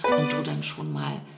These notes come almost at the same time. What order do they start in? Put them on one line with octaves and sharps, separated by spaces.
B4 B3 D5